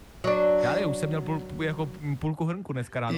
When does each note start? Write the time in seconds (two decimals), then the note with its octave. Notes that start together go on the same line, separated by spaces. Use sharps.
0.24 F#3 D4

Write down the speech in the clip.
Já nevím, už jsem měl půl, půl- jako půlku hrnku dneska ráno.